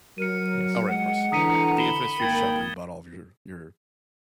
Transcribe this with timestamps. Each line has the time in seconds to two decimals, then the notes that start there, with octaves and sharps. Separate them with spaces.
0.18 F#3 A#4 C#7 D#7
0.88 G#3 F#5
1.32 D3 E3 A#5 D#6 B6 D#7
1.78 B5 E7 G7
2.20 G#1 A#3 A#4 G5 G#6 A6